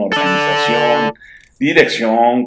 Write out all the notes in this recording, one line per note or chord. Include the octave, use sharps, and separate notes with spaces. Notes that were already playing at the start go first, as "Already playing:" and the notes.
A4 D5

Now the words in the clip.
organización, dirección,